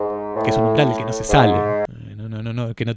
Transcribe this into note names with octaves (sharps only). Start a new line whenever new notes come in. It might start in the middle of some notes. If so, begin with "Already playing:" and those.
Already playing: G#2
A2
G#2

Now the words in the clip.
que es un umbral del que no se sale, eh, no, no, no, que no